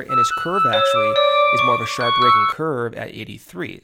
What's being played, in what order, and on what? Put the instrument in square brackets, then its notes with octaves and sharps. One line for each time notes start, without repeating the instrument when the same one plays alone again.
[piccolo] E6
F#6
E6
[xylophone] C#5 [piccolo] E6
[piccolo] E6
D6
[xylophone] D5 [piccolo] D6
[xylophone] C#6
[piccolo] C#6 [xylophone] F#6
[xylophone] E6